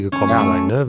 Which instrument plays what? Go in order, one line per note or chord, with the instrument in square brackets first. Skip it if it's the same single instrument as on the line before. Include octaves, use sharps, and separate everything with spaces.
[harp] C#4
A3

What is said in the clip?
gekommen ja. sein, ne?